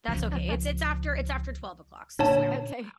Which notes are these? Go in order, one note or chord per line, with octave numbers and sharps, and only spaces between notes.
C#2 F3
A#2 D3 D4 C#5 A5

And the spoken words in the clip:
That's okay. It's it's after it's after 12 o'clock. So swearing is Okay.